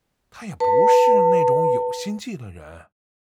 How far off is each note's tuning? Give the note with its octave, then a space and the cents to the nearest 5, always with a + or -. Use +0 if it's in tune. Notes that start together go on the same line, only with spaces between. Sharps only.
B4 +0 A5 +35